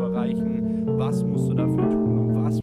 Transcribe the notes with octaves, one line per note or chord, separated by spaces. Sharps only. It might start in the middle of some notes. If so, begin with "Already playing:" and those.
Already playing: F#3 A#4
A3
A3
A3
C3 A4
F#3
C3
D#4
F#4
A3 G4
A#2
A3